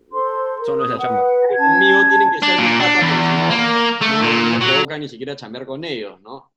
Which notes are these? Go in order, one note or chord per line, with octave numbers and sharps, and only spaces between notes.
A4 C5 C6
A#4
D#6
B4 F#5
C#4 A5 G#6
D4
A#2
D4
E2
A#3
A3
A#2
F#3